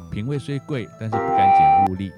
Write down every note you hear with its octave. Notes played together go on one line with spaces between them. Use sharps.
C4 F4 G4 A#4
E4